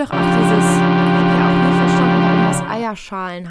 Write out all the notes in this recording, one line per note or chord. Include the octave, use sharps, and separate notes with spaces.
C#3 F3 D4 G4